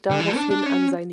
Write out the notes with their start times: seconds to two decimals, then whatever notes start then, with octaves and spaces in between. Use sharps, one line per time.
0.11 D3
0.20 E3
0.35 D4
0.50 D4
0.66 C#4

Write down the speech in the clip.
daraufhin an seine